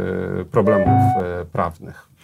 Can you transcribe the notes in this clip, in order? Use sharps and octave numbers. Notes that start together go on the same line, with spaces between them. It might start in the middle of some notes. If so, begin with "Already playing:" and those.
D5
G#2 C3 C4 F#5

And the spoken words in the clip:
e, problemów e, prawnych.